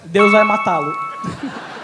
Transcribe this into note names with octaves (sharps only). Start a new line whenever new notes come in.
C#6 E6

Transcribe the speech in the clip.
Deus vai matá-lo.